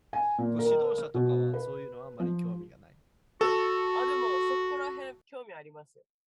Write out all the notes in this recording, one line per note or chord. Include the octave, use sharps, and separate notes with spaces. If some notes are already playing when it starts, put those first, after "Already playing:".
G#5
A#2
A#4
B2
B4
F3
F#4 A4